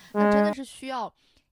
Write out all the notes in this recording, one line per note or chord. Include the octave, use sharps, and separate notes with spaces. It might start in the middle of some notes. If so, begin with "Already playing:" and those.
G#3